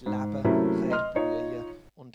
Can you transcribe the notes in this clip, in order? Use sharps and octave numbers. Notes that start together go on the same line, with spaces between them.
G#2
C3 F#3 A3 A#3 C#4 E4
D#5 C6 F6
D#4 F4 C#5